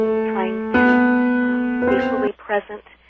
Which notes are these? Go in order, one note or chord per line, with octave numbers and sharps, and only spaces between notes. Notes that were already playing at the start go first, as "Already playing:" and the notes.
Already playing: A3 A4
B3 B4
B4
C4 C5